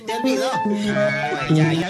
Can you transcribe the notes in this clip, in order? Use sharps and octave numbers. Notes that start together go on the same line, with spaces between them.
A5
C4
C5
A5
G#3
G#3
D#5
C#7
F#5
E6
D#3
E4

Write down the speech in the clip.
te olvidó. Ah, ya, ya